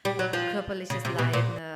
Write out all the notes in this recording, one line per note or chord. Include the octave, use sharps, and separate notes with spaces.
G3
F#3
F3
C#3
C3
B2
A#2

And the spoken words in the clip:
körperliches Leiden